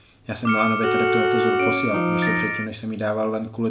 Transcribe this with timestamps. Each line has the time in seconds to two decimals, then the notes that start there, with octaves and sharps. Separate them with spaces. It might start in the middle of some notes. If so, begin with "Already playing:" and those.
0.45 D6 F6 C#7
0.84 F#4 A4
1.59 C#4 D7
1.94 F3 D#4
2.22 A6 A#6